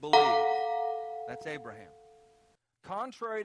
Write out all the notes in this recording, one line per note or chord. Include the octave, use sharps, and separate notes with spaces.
A4 F5 F#5 A#5